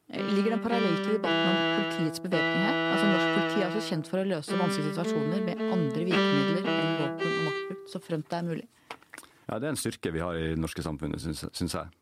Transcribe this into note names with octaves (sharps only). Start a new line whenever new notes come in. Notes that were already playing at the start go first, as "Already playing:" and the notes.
G3
G3
E3
E3
G3
A3
A3
G3
E3
G4